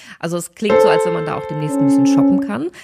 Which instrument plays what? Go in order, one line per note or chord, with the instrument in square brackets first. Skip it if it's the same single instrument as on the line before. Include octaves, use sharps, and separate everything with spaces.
[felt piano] A4 C5
[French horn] C#4